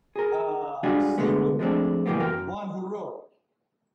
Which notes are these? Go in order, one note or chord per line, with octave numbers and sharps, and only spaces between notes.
G#4 A#4
G3 G#3 D4 F4 F#4 G#4
B2 D3 G#3 A3 B3
F3 G#3 A3 C4 D4
A2 E3 G3 A#3 B3
F#2 A#4 G5